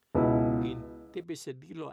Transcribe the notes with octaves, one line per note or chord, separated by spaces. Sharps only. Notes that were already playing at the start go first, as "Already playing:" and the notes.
C#2 B2 B3 E4